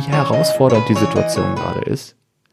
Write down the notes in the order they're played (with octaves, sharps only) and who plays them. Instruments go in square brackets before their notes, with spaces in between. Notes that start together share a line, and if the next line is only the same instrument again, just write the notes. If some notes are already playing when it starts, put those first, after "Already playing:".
Already playing: [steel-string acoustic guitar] C#3
E3 C#5
C#3 D#5
E2
C#5
C#3 B4
E3 C#5
E3 D#5
E3 C#5
D#3 B4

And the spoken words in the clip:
herausfordernd die Situation gerade ist